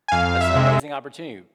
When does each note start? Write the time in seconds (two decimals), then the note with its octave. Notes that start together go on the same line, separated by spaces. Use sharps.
0.08 G#5
0.12 F2 F5
0.41 E5
0.55 C3 G#3